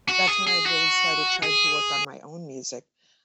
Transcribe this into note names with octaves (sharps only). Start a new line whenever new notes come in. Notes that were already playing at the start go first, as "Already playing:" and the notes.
F#4
G#4
G#4
F#4
G#4